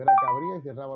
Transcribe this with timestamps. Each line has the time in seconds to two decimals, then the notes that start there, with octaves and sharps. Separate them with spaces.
0.08 G5
0.18 D6
0.28 B5